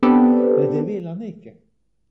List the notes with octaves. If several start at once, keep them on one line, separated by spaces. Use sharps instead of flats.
B3 C4 D4 G4 A4 B4